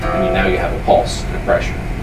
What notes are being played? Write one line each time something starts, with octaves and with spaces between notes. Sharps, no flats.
E2 E3 F3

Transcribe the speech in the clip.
and you, now you have a pulse and a pressure.